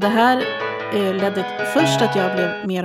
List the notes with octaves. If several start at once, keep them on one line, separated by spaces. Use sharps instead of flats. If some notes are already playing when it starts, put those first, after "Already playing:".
A2 G#4 B4
A2
G#3 A4 C#5
A2 B4 D5
A2
A2
G#3
B3
G#3
C#3 E5 G#5
B3
G#3
G#3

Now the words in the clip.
det här eh, ledde först att jag blev mer